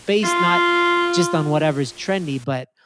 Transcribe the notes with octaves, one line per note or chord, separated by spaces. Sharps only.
F4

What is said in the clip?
based not just on whatever's trendy, but